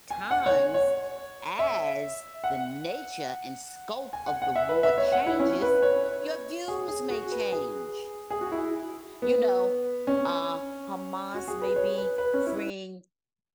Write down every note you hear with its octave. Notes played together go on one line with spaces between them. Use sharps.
G#5
F#5
C#5
C#5
E5
F#5
G#5
F#5
F#5
E5
B4
E5
C#5
F#5
E4
C#4
B4
C#5
G#4
G#4
F#4
B4
G#4
G#4
F#4
E4
B3
C#4
F#4
G#4
B4
C#5
B4
B4
C#4
E4